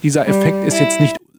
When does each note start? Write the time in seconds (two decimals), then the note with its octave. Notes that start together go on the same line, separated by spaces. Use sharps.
0.25 G3
0.71 E4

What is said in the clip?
Dieser Effekt ist jetzt nicht